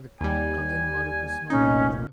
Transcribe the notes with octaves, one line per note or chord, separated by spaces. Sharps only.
D#2 G3 G#5
F1 C2 A#2 C#4 D#4